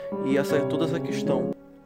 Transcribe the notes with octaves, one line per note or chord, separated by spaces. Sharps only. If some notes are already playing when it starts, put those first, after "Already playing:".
Already playing: C#5
G3
G3
C3 C#5
C3
C#3
G#3
F3 C#5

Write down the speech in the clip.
e essa, toda essa questão.